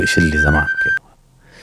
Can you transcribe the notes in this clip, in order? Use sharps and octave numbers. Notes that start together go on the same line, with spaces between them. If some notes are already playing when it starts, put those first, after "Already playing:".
Already playing: G6
G6
F#6
G6
G6
G6